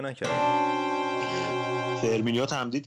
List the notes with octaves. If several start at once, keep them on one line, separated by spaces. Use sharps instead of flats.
B2 C#4 D4 C5 G5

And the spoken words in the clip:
نکردن. یعنی فرمینیو تمدید